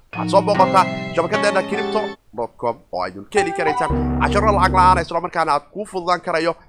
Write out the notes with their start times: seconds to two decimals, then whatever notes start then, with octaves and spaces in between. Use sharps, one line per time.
0.13 A2 F3 D#4 F#4 A#4 D#7
0.54 C3 G3 C4 C5 E5 D6 A#6 C7
1.33 G#3 C#4 D#5 A5
1.71 G#3 G4 A4 F#5 C#6 A6
3.36 G4
3.67 F#5 B5
3.90 C#2 D#3 B3